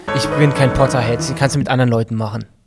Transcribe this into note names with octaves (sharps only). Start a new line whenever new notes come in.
G#1 A4 C#5
D#3
B4 D#5
G#1
F#2 A4 C#5
G#1
B4 D#5
D#3
D#2
E3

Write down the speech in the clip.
Ich bin kein Potterhead, die kannst du mit anderen Leuten machen.